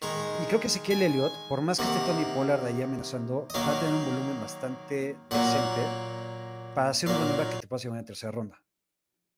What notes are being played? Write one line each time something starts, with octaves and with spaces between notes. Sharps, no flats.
D#3 G#3 A#5
G#5
C3 D#3 A#3 F#5
D#5
D#3 F#3 A#3 F5
A#2 F#3 A#3 F#5
A#2 F#3 A#3 F5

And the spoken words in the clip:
Y creo que Ezequiel Elliott, por más que esté Tony Pollard ahí amenazando, va a tener un volumen bastante decente para ser un running back que te en la tercera ronda.